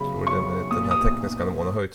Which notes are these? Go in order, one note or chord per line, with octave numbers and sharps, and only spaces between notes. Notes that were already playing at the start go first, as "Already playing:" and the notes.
Already playing: C#3 F#3 B5
F#3 C#6
A#2 D#6
D#6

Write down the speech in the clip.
Tror du det med den här tekniska nivån har höjt